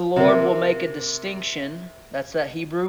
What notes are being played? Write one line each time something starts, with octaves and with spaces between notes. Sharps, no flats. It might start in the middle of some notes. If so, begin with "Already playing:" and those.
C3 A#3